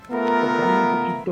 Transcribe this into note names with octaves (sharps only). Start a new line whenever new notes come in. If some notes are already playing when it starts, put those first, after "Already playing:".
A3 B3 F4 A#4